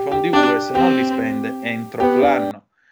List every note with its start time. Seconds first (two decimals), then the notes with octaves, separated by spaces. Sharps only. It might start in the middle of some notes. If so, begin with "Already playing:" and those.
Already playing: G4
0.12 G4
0.33 D4 G4
0.74 C4 G4
2.00 B3 G4
2.22 D4